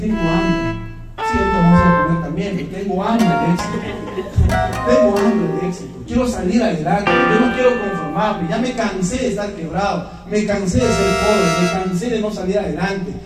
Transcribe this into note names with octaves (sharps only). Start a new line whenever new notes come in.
E4
A4
C5
F#3 A#4 F5
G#3
A#3 E5 F#5
C4 D#5
F#3 G4
F3 B3 G4 D5
A#3 E5